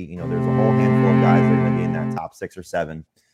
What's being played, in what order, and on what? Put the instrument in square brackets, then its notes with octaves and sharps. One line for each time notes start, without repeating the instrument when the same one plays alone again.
[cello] C3 A3